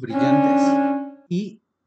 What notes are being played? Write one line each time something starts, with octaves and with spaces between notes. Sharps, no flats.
C#4 D4